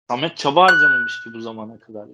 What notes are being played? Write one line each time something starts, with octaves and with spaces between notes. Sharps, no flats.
F#6